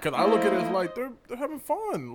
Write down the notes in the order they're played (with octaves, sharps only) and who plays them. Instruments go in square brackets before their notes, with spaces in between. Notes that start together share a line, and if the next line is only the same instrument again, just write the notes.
[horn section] A3 [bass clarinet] A#3 [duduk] E4 [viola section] C5 D#5